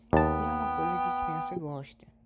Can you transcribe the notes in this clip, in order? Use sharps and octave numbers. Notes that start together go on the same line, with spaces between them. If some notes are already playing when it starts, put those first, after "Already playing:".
D#2 B3 G5 A5